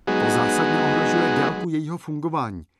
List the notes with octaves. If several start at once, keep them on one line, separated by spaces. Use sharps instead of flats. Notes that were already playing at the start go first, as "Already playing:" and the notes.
F#3 G#3 B3 D#4 F#4 G#4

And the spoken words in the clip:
To zásadně ohrožuje délku jejího fungování.